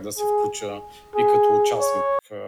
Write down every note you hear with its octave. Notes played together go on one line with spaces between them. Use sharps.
G#4
G#4
C#5